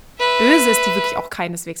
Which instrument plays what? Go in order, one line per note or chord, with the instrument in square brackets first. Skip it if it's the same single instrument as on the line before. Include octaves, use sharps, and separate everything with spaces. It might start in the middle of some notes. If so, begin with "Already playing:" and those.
[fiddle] B4 E5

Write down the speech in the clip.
böse ist die wirklich auch keineswegs.